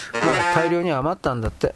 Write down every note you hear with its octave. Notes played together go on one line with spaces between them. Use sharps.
A#2
G#2
C3
F#3
F3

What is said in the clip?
まあ大量に余ったんだって。